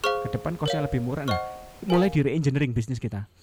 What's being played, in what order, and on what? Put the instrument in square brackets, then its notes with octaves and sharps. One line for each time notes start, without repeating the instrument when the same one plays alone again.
[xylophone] G#4 C5 F5 C#6 F6
A#4 C#5 F5
C5 D#5 F#5 C#6 F6
A#4 F5 G#5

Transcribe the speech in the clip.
ke depan kosnya lebih murah. Nah, mulai di re-engineering bisnis kita.